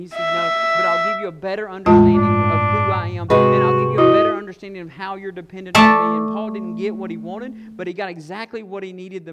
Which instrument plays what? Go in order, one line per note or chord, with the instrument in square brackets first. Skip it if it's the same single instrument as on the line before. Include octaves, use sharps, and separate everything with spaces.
[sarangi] E5
[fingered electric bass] E2 A2 [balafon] G#3 F4 A5
[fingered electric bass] G1 A2 [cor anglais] D4
[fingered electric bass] G#2 [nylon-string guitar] C3 G#4 B4 [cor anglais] F#4 [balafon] D#5
[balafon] E4 F#4 [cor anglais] D#5
[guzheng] A3 D5 E5 A5